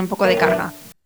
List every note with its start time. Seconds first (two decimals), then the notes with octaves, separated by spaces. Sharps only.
0.24 A#3
0.31 C#4
0.37 D#3
0.44 E3
0.50 D4